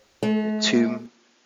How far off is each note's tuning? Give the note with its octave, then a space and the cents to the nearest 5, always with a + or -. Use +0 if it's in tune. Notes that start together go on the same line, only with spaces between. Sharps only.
A3 -45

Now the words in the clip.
in a tomb